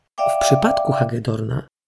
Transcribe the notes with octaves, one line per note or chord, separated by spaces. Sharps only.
D5 E5 F5 G5 D6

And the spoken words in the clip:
W przypadku Hagedorna